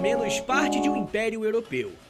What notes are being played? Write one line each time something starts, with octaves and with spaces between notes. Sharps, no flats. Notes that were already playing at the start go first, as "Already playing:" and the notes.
Already playing: C#3 F#3 A3 C#4
G#3 D4 F#4